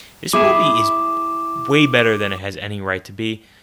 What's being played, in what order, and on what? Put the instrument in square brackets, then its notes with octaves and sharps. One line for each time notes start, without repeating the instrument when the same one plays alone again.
[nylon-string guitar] E4 G#4 [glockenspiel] D6 E7